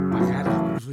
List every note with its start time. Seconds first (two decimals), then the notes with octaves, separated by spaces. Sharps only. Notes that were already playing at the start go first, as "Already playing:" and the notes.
Already playing: F#2 C#3 F#3
0.11 A2
0.20 B1 B2
0.46 A1 A2